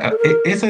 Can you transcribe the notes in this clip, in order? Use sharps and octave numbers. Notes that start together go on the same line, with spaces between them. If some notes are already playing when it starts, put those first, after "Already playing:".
A4
A#4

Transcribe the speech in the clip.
Ah, e, esa